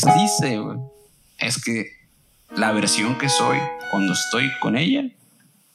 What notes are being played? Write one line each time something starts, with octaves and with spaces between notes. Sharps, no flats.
G#4 E5 F#5 G#5
A#3 D#4
B4 G#5
F#5